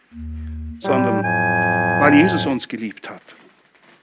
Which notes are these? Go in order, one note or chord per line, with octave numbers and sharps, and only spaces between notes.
D#2
A2 F#3 G3 G6
F2 G#5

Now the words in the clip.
sondern weil Jesus uns geliebt hat